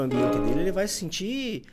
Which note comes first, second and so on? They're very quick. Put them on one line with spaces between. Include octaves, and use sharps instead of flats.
G#4 D4 D#5 B4 C5